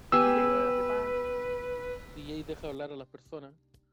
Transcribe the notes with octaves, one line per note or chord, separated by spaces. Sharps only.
B3 G4 B4 G#5 E6